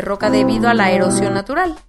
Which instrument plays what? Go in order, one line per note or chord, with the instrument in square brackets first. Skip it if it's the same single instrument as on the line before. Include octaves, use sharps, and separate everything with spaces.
[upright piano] B2 B3 E4 [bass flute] C4
[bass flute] A3
G3
[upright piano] B2 B3 E4 [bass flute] G3